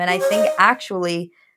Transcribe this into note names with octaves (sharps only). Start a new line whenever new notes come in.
G4
C#5
D#5